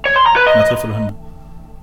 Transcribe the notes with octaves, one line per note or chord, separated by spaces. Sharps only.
C#5
C6
A#5
B4
D#5